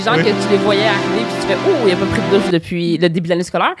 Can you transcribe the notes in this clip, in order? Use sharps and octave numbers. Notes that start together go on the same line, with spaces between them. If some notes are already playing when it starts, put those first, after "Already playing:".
Already playing: B2 G3 D4 F4
E4 G4
C3 F3 E4 G4
D4 F4
B2 G3 D4 F4
E4
B2 G3
B2 G3 D4 F4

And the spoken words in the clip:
gens Oui. que tu les voyais arriver puis tu fais oh, il a pas pris de douche depuis le début de l'année scolaire.